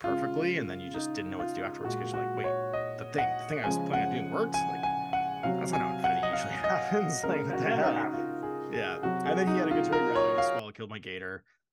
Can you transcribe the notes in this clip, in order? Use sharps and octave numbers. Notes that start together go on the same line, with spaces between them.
C#3 G#3 F4
D#4
F4
A#2 G#3 F#4
F#4
C#5
D#5
F#5
C#3 F3 G#3 G#5
F#5
G#5
G#5
F#5
C3 F#3 F5
G#5
F#5
D#5
F5
D#5
C#3 G#3 A#4
F#4
D#4
F4
G#4
G#4
C3 F#3 F#4
G#4
D#4
F4
A#4
C#5
F5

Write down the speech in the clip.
perfectly, and then you just didn't know what to do afterwards because you're like, wait, the thing, the thing I was planning on doing worked. Like that's not how Infinity usually happens. like what the hell? Happens. Yeah. And then he had a good turn. He rallied as well, killed my Gator.